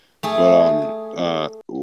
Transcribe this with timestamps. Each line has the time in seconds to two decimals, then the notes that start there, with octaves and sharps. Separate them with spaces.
0.23 A3 G#4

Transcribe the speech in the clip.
But um uh